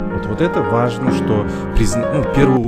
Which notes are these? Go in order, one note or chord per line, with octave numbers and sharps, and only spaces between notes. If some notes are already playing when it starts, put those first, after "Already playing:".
Already playing: G2 F3 G#3
A#4
A#4
G#4
A#4
F2 C#3 G3
D#5
C#5
C5
A#4
C#3 G3 G#4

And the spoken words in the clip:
Вот, вот это важно, что призна... ну, в первую